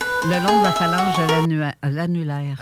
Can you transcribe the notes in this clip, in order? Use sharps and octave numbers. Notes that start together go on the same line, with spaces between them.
B4
C5
G5
G#4
E5
E5
F#4
C#6
A#4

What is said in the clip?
Le long de la phalange de l'annulaire.